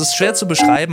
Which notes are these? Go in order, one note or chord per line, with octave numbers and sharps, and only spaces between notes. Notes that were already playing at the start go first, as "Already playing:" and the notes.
Already playing: F5
G4 A#4 C#5
D4 F#5 G#5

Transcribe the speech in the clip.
es ist schwer zu beschreiben,